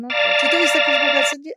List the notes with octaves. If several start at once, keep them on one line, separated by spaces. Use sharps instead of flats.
D5 F5 A5 A#5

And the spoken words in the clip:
No, tak. Czy to jest takie wzbogacenie?